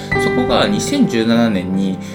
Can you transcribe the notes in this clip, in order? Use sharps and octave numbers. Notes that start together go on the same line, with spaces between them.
G#1 B3 G4 B6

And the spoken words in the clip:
そこが2017年に